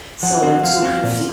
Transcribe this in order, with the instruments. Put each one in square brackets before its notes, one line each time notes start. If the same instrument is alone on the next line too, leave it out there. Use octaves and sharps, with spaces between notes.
[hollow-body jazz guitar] F3 [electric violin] F#5
[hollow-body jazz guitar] C4 F#4 C5
[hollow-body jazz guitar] F3 [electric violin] F5
[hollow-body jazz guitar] C4 F#4 C5
A#2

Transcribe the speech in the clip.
sollen zukünftig.